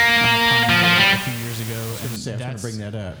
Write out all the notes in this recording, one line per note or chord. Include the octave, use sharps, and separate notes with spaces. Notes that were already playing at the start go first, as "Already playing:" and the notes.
Already playing: A#3
F3
F3
G3